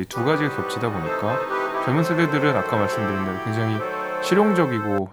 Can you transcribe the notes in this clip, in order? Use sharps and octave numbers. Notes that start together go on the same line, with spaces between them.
A2 G3 C4 D#4 F#4 G4 B4
C3 E3 A3 D#4 A4 C5
A4 C5
G4 B4
E4 G4
F#2 D#3 A3 A4 C5
F#3 A3 E4 G4
D#3 F#3 A3 A4 C5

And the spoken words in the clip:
이두 가지가 겹치다 보니까 젊은 세대들은 아까 말씀드린 대로 굉장히 실용적이고